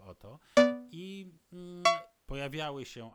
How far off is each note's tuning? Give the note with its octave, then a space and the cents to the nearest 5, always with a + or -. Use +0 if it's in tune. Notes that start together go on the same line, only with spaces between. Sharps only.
B3 +0 D5 -15
E5 +45 C#6 +20